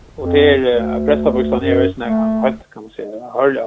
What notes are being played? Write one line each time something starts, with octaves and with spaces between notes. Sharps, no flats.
F2
D2
F#2
A3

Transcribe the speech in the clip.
Og til uh, prestavuksene er jo en høyt, kan man si.